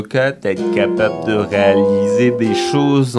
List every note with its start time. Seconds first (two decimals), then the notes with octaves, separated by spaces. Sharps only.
0.56 F#3 G#3 F4 A#4
0.97 E2 C#5
1.51 F#2 G#3 B4 G#5
2.44 C4 F4 G4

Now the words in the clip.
cas, d'être capable de réaliser des choses